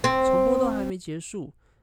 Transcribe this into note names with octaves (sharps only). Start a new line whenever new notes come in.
C4